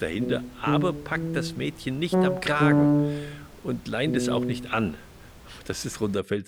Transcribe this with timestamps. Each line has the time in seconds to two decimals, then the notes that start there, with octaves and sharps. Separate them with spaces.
0.18 B2
0.67 D3
1.16 E3
2.12 F#3
2.61 D3
4.06 B2